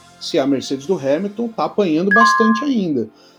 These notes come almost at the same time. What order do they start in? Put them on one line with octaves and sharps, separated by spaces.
G#6 D6 C6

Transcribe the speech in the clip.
Se a Mercedes do Hamilton tá apanhando bastante ainda.